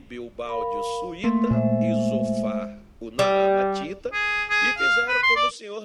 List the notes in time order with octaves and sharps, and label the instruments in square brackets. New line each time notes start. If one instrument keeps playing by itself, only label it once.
[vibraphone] A#4 F5 B5
[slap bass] A3 [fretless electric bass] A#3 [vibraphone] C6
[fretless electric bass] A#2 [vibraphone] G#3 C5 E5
[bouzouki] G3
[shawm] G#4
G#4
F5
B4
C6
D5